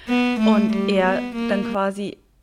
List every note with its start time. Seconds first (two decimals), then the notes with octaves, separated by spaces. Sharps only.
0.08 B3
0.40 A3
0.72 G3
1.03 B3
1.35 A#3